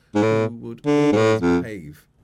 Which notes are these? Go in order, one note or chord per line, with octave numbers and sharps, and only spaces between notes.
G#2
A2
D3
G#2
A2
F2